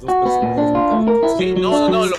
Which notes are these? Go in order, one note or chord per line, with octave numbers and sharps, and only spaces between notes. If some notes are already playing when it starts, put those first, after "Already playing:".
F#4
B3
A#2
D4
F4
A3
A#4
E4
F#3
F#3
D4
F#3